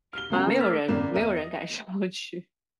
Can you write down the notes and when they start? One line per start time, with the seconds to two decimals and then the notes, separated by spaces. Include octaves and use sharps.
0.13 F6 G7
0.30 C#2 C#3 A#3 F5 G5 A#5
0.60 D6 E6 F6 A6 B6
0.88 G#1 A2 C#3 A#3 D5 E7
1.13 E2 A#4 D5 E5 D#7
1.36 D#5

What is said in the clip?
没有人没有人敢上去